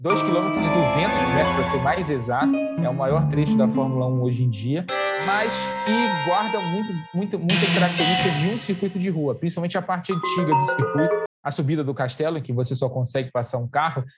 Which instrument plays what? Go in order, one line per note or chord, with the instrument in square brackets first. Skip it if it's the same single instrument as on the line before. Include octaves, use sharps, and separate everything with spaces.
[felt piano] D#3 D#4 C5 [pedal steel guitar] E4 D6
[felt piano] C#2 [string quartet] C4 G#4 A5 [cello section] D5
[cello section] F2 C#5 [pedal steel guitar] B3
[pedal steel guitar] B5 C#6
[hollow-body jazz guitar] C#4
D#5
E3
D2
D3
A3
C4
[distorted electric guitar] D4 [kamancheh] G4 D5 [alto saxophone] C5 [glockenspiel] E6 G#6 B6
[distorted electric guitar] C2 [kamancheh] A#5
[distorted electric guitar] A#4 [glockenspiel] A5 G6 A#6
[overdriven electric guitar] E3 F3
C5 F#5
C#2 C#3
[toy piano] D#6
F#4
C#5
A#5
C5
A4
D#5
G#4